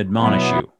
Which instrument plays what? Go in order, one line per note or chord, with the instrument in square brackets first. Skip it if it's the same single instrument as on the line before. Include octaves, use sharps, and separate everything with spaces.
[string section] B2 F#3 B3 E4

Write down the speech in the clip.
admonish you,